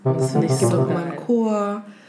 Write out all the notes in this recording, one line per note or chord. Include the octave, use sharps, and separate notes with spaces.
C3
C3
D3
C3
A#2
C3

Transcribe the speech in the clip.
Und das finde ich so Es gibt auch immer einen Chor.